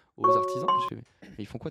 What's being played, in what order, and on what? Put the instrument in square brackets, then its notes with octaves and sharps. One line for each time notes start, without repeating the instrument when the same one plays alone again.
[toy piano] F#4 C#5 C#6
C6